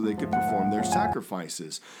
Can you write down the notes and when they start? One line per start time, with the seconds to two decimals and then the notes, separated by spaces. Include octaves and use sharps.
0.03 G#2
0.18 F3 A3
0.32 G#2 F#5
0.47 F3 A3
0.63 A2
0.78 F3 G#3 C#4 F4
0.92 A2 G#5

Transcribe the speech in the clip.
they could perform their sacrifices,